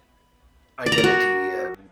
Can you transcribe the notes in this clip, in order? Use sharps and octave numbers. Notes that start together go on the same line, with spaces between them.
D5
A#5
A#4
F#4